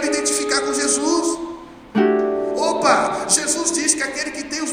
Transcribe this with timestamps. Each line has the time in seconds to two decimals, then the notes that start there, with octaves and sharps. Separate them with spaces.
0.05 G#4
1.95 A3 D4 E4 F#4 G4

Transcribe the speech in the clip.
me identificar com Jesus. Opa, Jesus diz que aquele que tem os